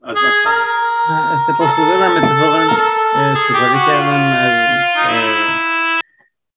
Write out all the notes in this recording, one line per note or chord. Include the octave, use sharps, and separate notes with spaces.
G#4
A#4
A4
A#4
A4
G#4
G4
F#4
F4
D#4
E4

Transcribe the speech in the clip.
از من تمام. سپاسگزارم. اتفاقا استفاده کردم از